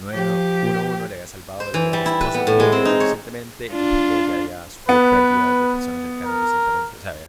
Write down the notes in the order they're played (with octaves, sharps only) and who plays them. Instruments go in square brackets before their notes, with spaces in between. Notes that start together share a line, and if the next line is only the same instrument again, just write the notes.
[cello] F3 G4
[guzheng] C5
E3
G3
E4
B4
B3
A2
G#3
C4
D#4
C#5
[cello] D4 F4
[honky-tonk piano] B3 [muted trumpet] B4
[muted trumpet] A#4